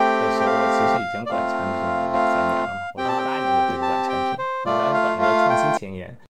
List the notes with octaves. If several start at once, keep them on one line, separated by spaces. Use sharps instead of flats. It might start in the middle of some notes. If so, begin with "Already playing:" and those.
Already playing: A3 C4 G4 G5
G5
F5
D5
A3 C4 F4 F5
F5
C4 G4 G5
A5
G5
A5
G5
C5
A3 F4 D5
F5
F5
G5